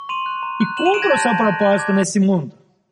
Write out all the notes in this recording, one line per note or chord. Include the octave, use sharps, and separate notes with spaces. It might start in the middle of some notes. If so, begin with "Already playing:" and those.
Already playing: C#6
C6 D#7 F7
F#6
A#5
F#6
F#6 E7 F#7
D#7 F7
F#6 D7 E7
G#6 A#6
A5 G6 A6
A5
F#6
F#6
D6 G#6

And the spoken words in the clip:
e cumpra o seu propósito nesse mundo.